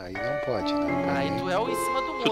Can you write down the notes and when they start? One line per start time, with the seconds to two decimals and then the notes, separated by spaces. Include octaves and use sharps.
0.15 D5 F#5 A#6 C#7
0.57 D4 E5
0.88 C3 F3 C#4 G#5 C7
1.65 F4 G#4 A4 C5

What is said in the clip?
Aí não pode, né? Não pode Aí nem. tu é o em cima do muro.